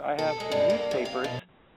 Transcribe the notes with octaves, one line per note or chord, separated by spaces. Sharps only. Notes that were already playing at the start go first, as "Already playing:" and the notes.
A4
G#3
G2
A#3
C3
F5
B2